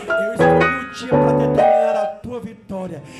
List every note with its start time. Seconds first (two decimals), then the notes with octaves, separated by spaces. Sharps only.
0.08 E5 F6
0.39 E2 G#4 B4 C#5 G5 G#6
0.61 D#6 F#6 A#6 C#7 D#7
1.11 D2 B3 C#5 A5
1.57 D5 D#5 F#5 G5